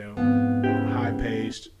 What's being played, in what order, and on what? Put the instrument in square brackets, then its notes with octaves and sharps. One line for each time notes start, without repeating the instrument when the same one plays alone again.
[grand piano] F2 F5 [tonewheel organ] G#2 [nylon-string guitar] B3
[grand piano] C#3 E4 C5 [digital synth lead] G4